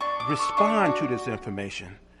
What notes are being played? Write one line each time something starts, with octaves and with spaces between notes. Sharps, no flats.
D4 C#6
D6
A4
C#6
D4 C#6
F#4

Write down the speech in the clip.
respond to this information